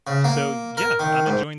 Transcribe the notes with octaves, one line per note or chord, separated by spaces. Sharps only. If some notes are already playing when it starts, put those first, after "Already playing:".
C#3
A#3
A#4
D#3
G#2